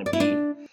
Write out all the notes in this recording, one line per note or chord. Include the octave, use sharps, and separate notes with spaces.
D5
E4
D4